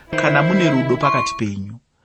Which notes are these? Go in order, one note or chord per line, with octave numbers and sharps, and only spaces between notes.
D#3 E4 C5
C6 C#6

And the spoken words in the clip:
kana mune rudo pakati penyu.